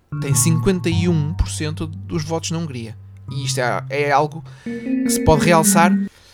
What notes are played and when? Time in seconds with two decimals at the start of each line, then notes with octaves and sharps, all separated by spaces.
0.12 D3
0.32 A#2
0.92 G2
3.28 C3
4.66 A#3
4.86 C4
5.06 A#3
5.35 G#3
5.65 G3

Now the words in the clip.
tem 51% dos votos na Hungria. E isto é, é algo que se pode realçar